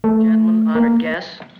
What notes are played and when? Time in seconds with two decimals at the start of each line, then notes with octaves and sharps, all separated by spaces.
0.04 A3
0.75 A#3